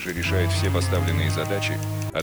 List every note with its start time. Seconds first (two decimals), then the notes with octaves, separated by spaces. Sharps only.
0.17 F2
0.26 F#2 E3
0.40 E3
0.54 D#3
0.68 C#3
0.82 C3
0.96 C#3
1.10 D3
1.24 G2 D#3
1.38 G#2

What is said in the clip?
же решает все поставленные задачи, а